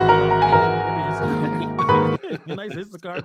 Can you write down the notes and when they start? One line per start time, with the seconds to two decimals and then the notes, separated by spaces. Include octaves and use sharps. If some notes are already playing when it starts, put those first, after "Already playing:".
Already playing: G#1 G#2 E3 F#4 F#5
0.09 A#4 A#5
0.31 A#5
0.42 G#5
0.52 G#1 G#2 E3 A#4 A#5
1.21 G#2 D#3 A#3
1.79 C#6
1.88 G#2 D#3 A#3 B4 B5